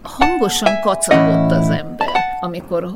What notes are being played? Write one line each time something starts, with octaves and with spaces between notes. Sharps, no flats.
F#5 A5
E5 G#5
A2 E3 A3 C#4 E4 D#5 F#5
A5
B5
F#5 A5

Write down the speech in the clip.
hangosan kacagott az ember, amikor